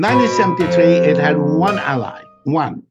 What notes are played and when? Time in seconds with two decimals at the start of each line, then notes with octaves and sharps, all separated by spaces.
0.08 B2
0.60 F2
1.68 D#5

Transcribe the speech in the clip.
1973, it had one ally, one